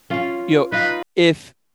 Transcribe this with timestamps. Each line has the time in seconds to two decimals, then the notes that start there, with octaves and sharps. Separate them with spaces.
0.10 C#4 F4
0.72 D#4 F4 B4